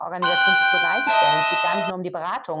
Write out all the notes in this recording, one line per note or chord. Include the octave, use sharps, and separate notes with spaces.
G5 C6 F#6 F#7
D#5 E5 A5